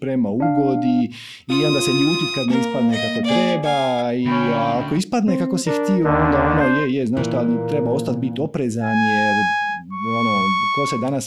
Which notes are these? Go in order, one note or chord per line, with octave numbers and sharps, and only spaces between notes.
D4 F5
F4 D#6
A#3 A#4
D#5
G#4 D5
F5 G#5
D2 C#4 G5 B5
C4
D4 A#4
D#2 D3 D4
C5
A#2 E3 A#3 A#4
G#5
C#6